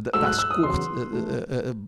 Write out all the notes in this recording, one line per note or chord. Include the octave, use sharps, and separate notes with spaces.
G#2 F#3 A3 E6
F#6
E6
D#6
E2 C#3 F#3 C6
E3 A3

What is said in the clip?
Da daar scoort uh,